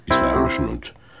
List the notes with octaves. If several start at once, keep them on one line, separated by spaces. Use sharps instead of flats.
C2 C4 E4
C3 F#3 A3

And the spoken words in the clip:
islamischen und